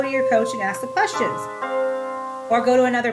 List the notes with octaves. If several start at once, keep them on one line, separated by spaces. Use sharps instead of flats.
C5
G#3 D4 E5 D6
C4 F5